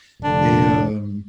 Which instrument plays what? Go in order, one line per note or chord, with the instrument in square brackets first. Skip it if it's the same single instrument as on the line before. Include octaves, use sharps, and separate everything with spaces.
[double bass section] F1 [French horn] D3 [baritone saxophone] D4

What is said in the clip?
Et, euh,